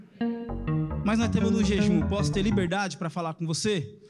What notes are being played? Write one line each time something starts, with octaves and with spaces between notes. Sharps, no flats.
A#3
F#1
D#3
D2
F#2
G3
C#2
G#3
E2
D3
D#1
A#2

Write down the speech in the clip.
amém. Mas nós estamos no jejum, posso ter liberdade para falar com você?